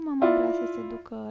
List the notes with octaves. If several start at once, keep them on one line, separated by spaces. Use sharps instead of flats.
E4 F4 D5